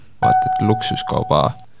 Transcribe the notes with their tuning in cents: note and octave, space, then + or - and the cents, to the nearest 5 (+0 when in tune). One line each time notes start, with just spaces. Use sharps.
F#5 +15